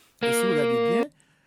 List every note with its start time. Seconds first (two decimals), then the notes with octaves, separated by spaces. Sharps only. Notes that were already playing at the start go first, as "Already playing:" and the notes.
0.23 A#3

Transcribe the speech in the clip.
et si vous regardez bien